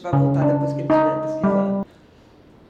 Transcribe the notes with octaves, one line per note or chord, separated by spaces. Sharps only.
C#3
D4
D#4
G3